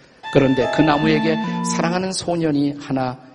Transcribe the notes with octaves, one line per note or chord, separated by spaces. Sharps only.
A5
D#5 E5 G#5
A3
F3 A#3 B5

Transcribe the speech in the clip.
그런데 그 나무에게 사랑하는 소년이 하나